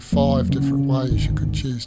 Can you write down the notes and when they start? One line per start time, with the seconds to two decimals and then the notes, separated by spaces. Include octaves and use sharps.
0.12 E2 F#3 A#3
0.49 C#3 C#4
1.10 G#1 D2 D#3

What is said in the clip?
five different ways you could choose